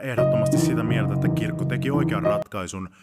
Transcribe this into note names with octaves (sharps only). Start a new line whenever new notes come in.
F#1 D#5
E2 D#3
F#1
E2 D#3
F#1
E2 D#3
D#5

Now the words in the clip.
ehdottomasti sitä mieltä, että kirkko teki oikean ratkaisun,